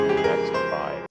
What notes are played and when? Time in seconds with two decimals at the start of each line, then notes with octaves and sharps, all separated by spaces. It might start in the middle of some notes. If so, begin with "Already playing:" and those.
Already playing: F2 C#3 E3 G#3 G#4 C5
0.09 G4
0.17 G#4
0.24 A#4
0.54 C5